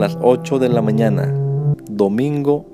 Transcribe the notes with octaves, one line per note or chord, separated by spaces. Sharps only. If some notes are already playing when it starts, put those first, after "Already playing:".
Already playing: E3
C#3
D3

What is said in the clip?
las 8 de la mañana, Domingo